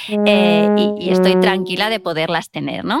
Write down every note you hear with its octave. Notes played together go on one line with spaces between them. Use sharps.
G#3
F#3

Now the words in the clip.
eh, y, estoy tranquila de poderlas tener, ¿no?